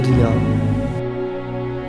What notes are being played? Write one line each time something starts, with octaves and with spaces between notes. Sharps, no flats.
G#1 G#2 B3 C4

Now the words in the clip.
dnia,